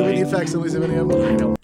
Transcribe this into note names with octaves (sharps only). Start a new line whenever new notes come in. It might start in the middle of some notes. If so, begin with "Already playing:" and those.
Already playing: D3 B3 D5
D3
E3
E3
F#3
D2
E2 C5
A3